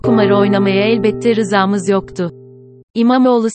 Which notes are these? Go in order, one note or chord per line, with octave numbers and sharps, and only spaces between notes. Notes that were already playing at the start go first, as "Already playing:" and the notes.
B2 G4 A4 D#5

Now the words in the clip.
kumarı oynamaya elbette rızamız yoktu. İmamoğlu